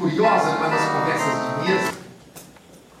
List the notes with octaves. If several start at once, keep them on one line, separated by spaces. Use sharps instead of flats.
A3 C#4 F4 A5 B5
G3 A#3 D#4 F#4 A5 B5
A3 C4 D#4 A#5 C6
A3 C4 E4 A5 B5